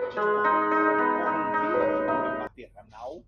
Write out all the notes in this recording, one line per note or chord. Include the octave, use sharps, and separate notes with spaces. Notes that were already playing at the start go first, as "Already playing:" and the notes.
Already playing: B4
G#3
D#4
D#4
B3
D#4
D#4
B4
D#4 C#5
D#4 E5